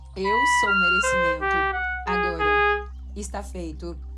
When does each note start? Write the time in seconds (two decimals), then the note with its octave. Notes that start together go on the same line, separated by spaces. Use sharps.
0.26 B5
0.67 F6
1.04 C5
1.42 G4
1.73 F#5
2.07 G#4
2.40 G#4